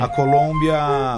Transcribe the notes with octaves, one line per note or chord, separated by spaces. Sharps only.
F5
C6
G#4